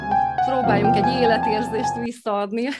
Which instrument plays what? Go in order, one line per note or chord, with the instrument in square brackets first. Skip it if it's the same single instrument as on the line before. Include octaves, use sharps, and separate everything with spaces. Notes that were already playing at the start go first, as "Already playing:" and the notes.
Already playing: [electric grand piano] D2 C3 G#5
G5
F#5
E2 C3 F3 A#3 F5
G5
G#5
G#5
A5
G#5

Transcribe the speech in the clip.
próbáljunk egy életérzést visszaadni,